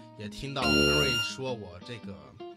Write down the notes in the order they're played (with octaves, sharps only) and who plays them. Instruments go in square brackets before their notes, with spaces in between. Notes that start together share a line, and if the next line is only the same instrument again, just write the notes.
[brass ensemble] D2 [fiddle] F6